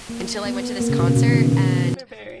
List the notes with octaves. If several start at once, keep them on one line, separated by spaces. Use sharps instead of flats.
A#3
B3
A#3
C#3
B2
C#3
B2
D#3
C#3
B2